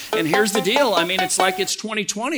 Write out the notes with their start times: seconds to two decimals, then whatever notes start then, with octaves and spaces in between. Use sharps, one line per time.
0.13 A3
0.34 C4
0.55 C4
0.76 D4
0.97 E4
1.19 F#4
1.40 F#4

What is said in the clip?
And here's the deal. I mean, it's like it's 2020.